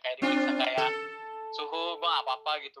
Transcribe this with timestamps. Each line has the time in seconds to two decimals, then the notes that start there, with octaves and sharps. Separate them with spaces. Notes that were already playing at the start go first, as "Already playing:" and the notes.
0.22 C4 D4 F4
0.78 A4